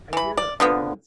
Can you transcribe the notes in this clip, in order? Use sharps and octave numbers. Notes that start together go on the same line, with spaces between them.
E3 B5
D5
D3 F3 B3